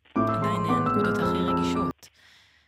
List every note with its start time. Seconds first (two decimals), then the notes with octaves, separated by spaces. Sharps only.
0.16 A2 D6
0.29 E6
0.42 G#3 C6
0.55 C6
0.69 B3 D6
0.86 E6
0.96 G#3
1.04 F6
1.21 F2 E6
1.48 F2 E6
1.75 D6